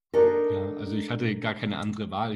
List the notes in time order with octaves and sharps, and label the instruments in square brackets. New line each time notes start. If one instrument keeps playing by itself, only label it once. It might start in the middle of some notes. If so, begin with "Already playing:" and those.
[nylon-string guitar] D4 D#4 A4 A#4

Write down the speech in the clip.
Ja, also ich hatte gar keine andere Wahl.